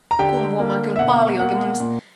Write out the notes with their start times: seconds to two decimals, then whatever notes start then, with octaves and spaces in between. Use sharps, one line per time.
0.11 A#5
0.19 D3 G4 G5
0.60 A#3
0.96 E5
0.99 B2 F#5
1.40 A#3 F#5
1.80 A#2